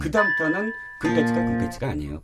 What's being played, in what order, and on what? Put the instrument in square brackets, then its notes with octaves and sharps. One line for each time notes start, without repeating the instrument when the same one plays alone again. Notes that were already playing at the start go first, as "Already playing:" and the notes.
[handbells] B5 G#6 A6
[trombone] A#2 [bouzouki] F3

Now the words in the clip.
그 다음부터는 금배지가 금배지가 아니에요.